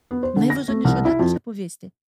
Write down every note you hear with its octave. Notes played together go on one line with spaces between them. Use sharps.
B3
C5
D3
A#6
A3
C2
E4
F2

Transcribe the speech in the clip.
N-ai văzut niciodată așa poveste?